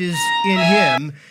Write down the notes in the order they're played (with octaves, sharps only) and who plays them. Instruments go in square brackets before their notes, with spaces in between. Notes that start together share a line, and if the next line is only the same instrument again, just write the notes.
[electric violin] A#5
E5 G#5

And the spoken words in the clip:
is in him,